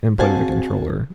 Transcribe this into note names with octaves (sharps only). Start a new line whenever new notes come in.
C4 F#4 G#4 C5 F5 G#5 A5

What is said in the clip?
and play with a controller.